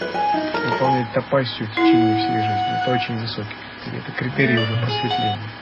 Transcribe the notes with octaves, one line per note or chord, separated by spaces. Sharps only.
B4
G#5
D#4
A#4
A#4
G#5
E4 F#5
F#5
C#2
A3
D5
A#2
G#4
F#5